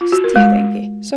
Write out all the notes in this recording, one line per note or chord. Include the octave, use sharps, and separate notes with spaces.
F4
F#4
A#4
G#3